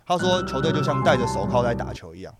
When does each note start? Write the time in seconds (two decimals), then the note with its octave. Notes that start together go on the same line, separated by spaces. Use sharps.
0.19 C2 C3 F#3 F#6
0.33 E6
0.47 E6
0.60 C2 C3 F#3 F#6
0.74 E6
0.88 C6
1.02 C2 C3 F#3 G#5
1.14 C6
1.22 A5
1.43 C2 C3 F#3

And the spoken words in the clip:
他说球队就像戴着手铐在打球一样。